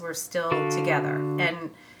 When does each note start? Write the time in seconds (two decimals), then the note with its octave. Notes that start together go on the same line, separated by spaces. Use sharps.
0.51 D3 F#4 A4 F5